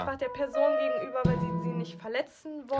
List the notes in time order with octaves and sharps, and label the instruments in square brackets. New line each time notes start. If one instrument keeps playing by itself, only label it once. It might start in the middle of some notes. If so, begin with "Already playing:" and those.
[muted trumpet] B4
D#5
[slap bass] E3 F3 G#3 [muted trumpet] B4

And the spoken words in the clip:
einfach der Person gegenüber, weil sie sie nicht verletzen wollen.